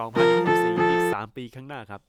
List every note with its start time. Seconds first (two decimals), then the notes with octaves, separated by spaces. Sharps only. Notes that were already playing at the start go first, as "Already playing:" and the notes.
0.16 F3 A#4
0.46 F3 A4
0.77 F3 A4